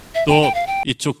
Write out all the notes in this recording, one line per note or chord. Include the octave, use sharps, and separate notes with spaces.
E5
G5
G5
F5
G5